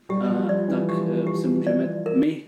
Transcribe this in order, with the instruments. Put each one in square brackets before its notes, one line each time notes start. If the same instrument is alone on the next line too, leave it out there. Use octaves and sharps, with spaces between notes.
[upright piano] G3 [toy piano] G4
[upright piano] F3
[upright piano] F3 [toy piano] D5
[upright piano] E3
[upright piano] F3 [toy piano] G4
[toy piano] G4
D5
A#4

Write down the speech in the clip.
eh, tak eh, se můžeme my